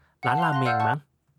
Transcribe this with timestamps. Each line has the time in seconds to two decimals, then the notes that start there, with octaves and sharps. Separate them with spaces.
0.23 F#5 A5
0.38 F5 C6 F#6 F7
0.53 F5 C6 A#6
0.65 D5 F5 F#5 E6 F6 G6
0.79 F#5 A5 C#6 F#6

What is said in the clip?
ร้านราเมงมั้ง